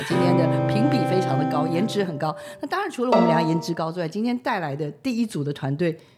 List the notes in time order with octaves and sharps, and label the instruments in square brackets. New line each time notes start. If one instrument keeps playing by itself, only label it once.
[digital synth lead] C3 [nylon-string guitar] D#3 E3 B4 [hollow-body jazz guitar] G3 G#3 [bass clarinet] C4
[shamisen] A#3 E5 A#5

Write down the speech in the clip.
今天的评比非常的高，颜值很高。那当然除了我们俩颜值高之外，今天带来的第一组的团队